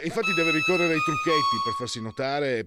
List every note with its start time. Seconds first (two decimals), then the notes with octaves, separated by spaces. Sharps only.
0.23 E6
0.95 D#6
1.30 C#6